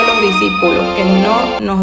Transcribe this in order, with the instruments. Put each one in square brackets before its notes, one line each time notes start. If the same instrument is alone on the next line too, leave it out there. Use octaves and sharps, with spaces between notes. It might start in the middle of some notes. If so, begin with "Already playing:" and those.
Already playing: [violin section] A#3 D#4 F#4 A#4 [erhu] D#6
[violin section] C4 F4 A4 D5 F5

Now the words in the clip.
a los discípulos que no nos